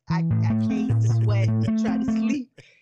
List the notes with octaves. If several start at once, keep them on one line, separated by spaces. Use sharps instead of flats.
E3
A2
A3
C4
A2
A2
A2
A3
A3
C4
A3